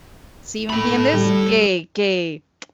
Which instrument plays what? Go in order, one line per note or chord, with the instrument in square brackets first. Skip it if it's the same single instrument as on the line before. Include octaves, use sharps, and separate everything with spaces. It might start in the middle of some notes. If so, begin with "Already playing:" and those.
[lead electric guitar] A4 B5
[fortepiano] G3